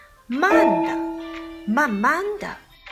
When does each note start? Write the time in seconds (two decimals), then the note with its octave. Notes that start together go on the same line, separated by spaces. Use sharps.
0.50 E4 D#5 E5 A5 A#5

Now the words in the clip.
慢的，慢慢的。